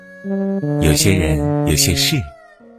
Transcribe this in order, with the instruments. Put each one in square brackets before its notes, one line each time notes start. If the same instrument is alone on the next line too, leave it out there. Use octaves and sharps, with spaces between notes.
[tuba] G3
D3
D#3
D3
C#3